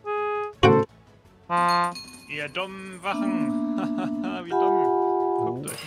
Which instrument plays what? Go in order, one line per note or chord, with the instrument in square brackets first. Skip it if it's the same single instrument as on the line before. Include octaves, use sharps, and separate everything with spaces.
[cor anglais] G#4
[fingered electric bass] A2 C#3 [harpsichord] F#4 F#5 G5 [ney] A4 [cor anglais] C5
[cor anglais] F3
[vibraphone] A#3 B3 D4 E5
F4 G4 E5 F#5 G#5 B5